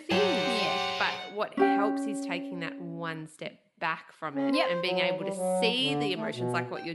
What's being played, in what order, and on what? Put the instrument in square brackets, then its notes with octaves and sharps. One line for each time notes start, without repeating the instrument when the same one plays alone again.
[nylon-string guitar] F#3 C#5 A5 [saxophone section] G4 [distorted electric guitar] G#4 C5 [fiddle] F#5
[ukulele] C#4 G4 G5
[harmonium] C#4
C5
F#3
G3
F#3
D3
A3
B2
G5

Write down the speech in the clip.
things. Yeah. But what helps is taking that one step back from it Yep. and being able to see the emotions like what you're